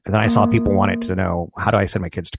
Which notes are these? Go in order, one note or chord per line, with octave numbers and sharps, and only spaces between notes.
A#3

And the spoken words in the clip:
And then I saw people wanted to know, how do I send my kids to